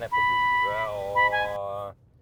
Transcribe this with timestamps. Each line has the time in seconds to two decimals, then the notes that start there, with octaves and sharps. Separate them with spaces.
0.12 B5
1.15 B5
1.32 G#5